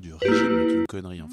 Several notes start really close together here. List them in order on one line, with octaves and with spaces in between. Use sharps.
B4 G4 A#3 E4